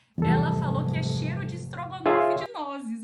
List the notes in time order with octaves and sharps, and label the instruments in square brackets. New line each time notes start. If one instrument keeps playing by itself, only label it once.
[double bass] F1 G#2 [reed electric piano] E2 G3 A4
[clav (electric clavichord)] F4 G#4 E5 [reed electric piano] C#5